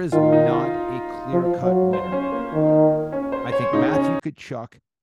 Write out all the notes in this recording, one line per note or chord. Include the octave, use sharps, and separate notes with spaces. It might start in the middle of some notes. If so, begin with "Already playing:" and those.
D#3 F4
D#4
F4
F3
F#3
C5
C#4
A#3
D#3
C#4
C5
C#5
C#3 D#4
C#4